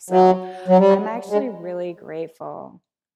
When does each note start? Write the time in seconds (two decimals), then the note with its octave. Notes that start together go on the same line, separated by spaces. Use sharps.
0.10 F#3
0.68 F#3
0.78 G3
1.30 G#3